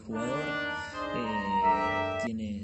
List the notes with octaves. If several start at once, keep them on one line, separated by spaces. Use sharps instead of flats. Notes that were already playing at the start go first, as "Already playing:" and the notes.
D#3 A#3 D4
D4 D#4 G#4 C5 D5 D#5
A#5
A3 D4 G4 A#4 E5